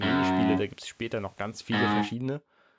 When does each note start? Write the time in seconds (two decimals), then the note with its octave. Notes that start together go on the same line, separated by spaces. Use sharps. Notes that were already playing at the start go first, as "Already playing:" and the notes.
0.02 F#2
1.73 G#2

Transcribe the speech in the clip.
Minispiele, da gibt es später noch ganz viele verschiedene.